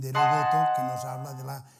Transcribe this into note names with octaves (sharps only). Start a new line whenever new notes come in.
D#5 F#5 G#5 A5 C6